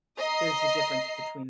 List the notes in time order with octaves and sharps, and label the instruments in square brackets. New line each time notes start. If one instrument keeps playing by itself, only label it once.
[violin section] D#5 A#5 C7